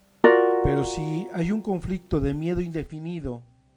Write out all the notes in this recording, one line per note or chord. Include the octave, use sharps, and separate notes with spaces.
F4 F#4 A#4 D5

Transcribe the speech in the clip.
Pero si hay un conflicto de miedo indefinido,